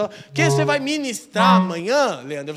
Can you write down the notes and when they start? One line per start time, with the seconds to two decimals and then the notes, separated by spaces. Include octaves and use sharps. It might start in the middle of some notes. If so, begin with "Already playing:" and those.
0.31 C#3
1.37 F#3